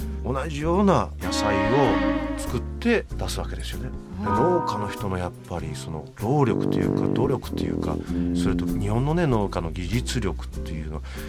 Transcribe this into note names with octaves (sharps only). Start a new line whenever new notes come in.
C#4 D#4
B3 D#4
G1
E1
F2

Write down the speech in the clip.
同じような野菜を作って出すわけですよね。で農家の人のやっぱりその労力というか努力というかそれと日本のね農家の技術力っていうのは